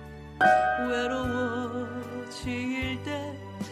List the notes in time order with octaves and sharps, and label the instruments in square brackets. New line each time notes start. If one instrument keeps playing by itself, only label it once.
[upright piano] D#5 G6 [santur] F#5